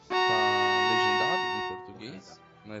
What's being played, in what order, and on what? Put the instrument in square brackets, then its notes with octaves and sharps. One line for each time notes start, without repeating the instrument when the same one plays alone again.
[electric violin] F#4 A#5